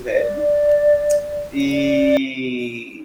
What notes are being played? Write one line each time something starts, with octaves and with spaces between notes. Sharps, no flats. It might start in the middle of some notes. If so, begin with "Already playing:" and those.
D5
D5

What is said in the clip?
velho. E